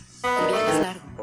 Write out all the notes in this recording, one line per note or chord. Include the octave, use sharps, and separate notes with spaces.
B3
D4 A#4 D#5
A3
D#3 E3